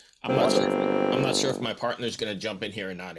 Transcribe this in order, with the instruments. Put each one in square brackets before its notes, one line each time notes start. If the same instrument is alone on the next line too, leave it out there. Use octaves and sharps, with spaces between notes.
[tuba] G1 [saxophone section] F#3 A#3 C4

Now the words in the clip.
I'm not Awesome. sure. I'm not sure if my partner's going to jump in here or not.